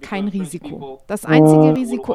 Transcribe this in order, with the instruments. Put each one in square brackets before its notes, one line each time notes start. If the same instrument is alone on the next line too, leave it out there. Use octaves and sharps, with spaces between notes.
[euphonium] D#3